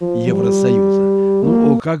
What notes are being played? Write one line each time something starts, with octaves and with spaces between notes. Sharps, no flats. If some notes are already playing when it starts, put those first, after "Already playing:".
Already playing: F3
G3
A#3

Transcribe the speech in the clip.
Евросоюза. Ну, как